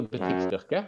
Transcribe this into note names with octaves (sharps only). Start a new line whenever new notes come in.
F#2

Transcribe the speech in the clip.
Mm, mm. butikkstyrke.